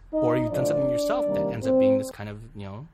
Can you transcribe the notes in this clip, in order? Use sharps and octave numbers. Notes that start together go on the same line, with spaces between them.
D#4 D#5
A2 F3 A3 D4 D5
C3 D#3 G3 A#3
C4 C5